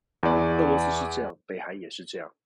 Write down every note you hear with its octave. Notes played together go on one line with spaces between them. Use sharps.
E2 D5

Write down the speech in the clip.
俄罗斯是这样，北韩也是这样。